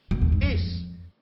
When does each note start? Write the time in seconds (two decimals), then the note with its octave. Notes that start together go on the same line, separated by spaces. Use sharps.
0.11 B2
0.22 E2
0.32 G#2
0.43 F2